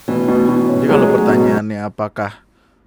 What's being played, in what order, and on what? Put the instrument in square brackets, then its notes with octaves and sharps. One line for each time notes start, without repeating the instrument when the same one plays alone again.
[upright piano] B2 [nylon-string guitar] E3
[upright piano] B2
B2
C#4
[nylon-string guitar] F#3 [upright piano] G#3
[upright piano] G#3
B2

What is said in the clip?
Jadi kalau pertanyaannya apakah